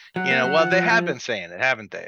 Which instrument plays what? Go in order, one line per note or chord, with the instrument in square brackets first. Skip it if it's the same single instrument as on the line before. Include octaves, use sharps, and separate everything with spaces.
[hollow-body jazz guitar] F#3 [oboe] F#5
[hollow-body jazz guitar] A#3
F#3
F3
F3
F3